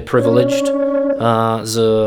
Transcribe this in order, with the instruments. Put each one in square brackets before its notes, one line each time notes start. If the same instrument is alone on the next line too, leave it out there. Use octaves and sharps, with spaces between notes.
[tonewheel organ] C#4 D4 C#5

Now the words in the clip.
privileged uh, z,